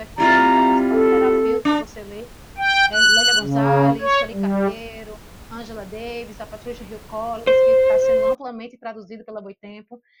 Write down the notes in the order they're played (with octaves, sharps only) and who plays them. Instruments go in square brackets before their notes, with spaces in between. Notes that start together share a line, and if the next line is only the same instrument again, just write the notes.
[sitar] G3 E4 F4 [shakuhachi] C4 [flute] A#5
[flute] A4
[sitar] D4
[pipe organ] G5
F#6
C#3
C#5
G3
[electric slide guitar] C5